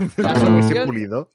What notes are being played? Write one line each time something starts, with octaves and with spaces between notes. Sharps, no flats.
G2
E2
B2
A#2
A2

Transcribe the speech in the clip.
La con ese solución- pulido.